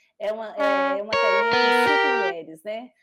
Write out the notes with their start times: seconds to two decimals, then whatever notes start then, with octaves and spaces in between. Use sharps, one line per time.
0.60 C#4
1.13 A#4 C#5
1.53 B3
1.87 G4